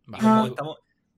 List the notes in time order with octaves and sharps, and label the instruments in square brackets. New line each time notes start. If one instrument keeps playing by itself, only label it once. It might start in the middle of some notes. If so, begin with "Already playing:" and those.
[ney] A3